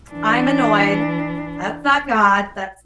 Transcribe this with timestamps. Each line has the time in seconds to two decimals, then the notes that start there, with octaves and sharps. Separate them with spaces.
0.12 E3 D4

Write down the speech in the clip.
I'm annoyed. That's not God. That's